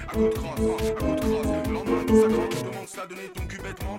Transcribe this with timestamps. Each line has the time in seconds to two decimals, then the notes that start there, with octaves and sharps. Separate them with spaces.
0.12 E3 A3
0.35 C3
0.56 E3 A3
0.78 A3
1.00 C4 D#4 G#4 C5
1.22 A3
1.44 C4 D#4 G#4 C5
1.65 A3
1.87 C4 F4 A#4 C#5
2.08 A3
2.30 C4 F4 A#4 C#5
2.52 B2